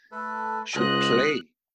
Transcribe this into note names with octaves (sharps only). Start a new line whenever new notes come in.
A3 A4 B4
C#2 C5 D#5 F#5 F#6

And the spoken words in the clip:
should play.